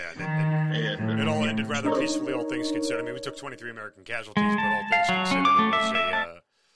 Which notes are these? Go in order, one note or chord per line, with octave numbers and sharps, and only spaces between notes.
D#3
A2
D4 D#4 A#4 C#5
G#3
A5
F5
F#3
C#4
D6
A3
E5
E5
A5